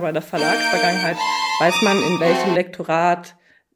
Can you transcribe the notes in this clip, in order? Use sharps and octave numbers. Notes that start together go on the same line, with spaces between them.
A#3 D#4 G6 D7
A5 B5 C6
A#5 D6 D#6
A3 C4 F#4